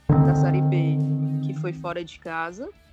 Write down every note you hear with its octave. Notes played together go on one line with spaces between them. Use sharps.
D3 D#3 G#3 C4